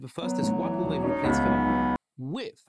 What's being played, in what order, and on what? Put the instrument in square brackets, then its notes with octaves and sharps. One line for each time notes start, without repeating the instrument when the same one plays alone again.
[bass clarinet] F#3 [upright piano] B3
[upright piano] A1
E3
E1
[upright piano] C#4 [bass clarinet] D#4
[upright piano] C#2 [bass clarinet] B3
[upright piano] B1
B1